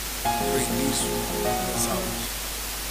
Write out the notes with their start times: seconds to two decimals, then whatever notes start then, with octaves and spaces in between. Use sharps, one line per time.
0.25 A#2 F5 G#5
0.40 F3 G#3
0.55 A#2
0.70 F3 G#3
0.85 A#2
1.00 F3 G#3
1.14 A#2
1.30 F3 G#3
1.45 A#2 D#5 F#5
1.60 F#3
1.74 A#2
1.91 F#3
2.05 A#2